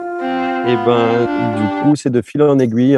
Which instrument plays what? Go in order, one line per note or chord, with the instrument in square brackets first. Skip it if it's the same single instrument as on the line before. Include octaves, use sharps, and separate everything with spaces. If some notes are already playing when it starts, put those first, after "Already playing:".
Already playing: [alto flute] F4
[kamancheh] C4
B3
C4
D4
[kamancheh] D4 [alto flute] G4